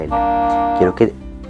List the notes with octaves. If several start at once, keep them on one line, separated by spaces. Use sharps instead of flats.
A#3 D4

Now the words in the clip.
él. Quiero que